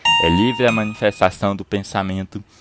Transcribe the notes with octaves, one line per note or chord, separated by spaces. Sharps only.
A#5
D#6